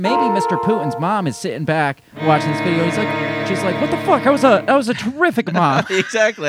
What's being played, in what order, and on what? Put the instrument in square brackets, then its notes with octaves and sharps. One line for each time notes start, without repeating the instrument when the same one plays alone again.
[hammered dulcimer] F4 A4 A#4
[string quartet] A2 D3 D#3 D#4 E4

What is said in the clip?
Maybe Mr. Putin's mom is sitting back watching this video. And he's like, she's like, "What the fuck? I was a, I was a terrific mom, exactly.